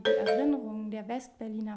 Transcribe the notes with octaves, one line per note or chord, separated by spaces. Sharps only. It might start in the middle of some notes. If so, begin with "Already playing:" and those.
A4 C5 C#5
A4 D#5 F5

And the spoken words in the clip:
die Erinnerungen der Westberliner